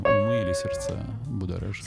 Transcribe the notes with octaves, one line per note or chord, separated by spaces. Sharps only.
C#5